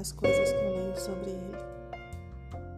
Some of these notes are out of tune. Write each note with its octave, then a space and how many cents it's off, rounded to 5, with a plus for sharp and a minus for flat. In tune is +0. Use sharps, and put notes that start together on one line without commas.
C#5 -5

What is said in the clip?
as coisas que eu leio sobre ele.